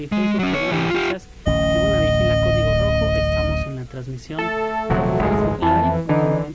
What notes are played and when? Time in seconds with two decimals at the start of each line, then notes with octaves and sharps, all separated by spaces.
0.12 G#3
0.39 F#3 C#4
0.53 B3 C#5
0.72 E3 G4
0.90 F4 G4
1.47 D1 A1 C#4 D#5
4.39 A3 A4
4.90 D#1 C3 F3 F#3
5.23 G#1 C#2 F#2 G#3
5.62 F2 E3 A5
6.09 D3 E3 D#4